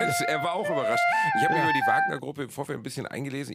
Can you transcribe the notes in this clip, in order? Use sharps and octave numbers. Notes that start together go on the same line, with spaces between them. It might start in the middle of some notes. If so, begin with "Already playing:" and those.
Already playing: F5
D5
E5
E5
F5
A5
G5
A5
G5